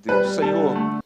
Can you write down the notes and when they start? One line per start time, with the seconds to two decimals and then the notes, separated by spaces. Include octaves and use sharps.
0.09 G3 B4
0.25 G3
0.42 G3 A4
0.58 D3
0.75 A3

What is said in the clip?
Deus: Senhor,